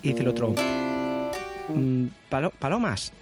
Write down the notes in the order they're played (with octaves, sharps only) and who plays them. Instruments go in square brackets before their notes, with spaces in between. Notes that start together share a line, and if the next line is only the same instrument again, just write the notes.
[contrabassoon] A#2
[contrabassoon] C3 [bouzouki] D4 E4 F4
[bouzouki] F#4 G4
[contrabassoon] D#3